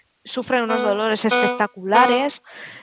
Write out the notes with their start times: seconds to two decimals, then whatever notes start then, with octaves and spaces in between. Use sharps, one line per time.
0.69 B3
1.31 B3
1.95 B3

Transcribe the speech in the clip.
sufren unos dolores espectaculares